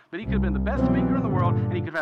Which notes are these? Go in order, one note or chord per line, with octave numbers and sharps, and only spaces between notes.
C2
B2 E3 F#3 G3 B3 C4
G2 A#2 D3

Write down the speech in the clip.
But he could have been the best speaker in the world, and he could have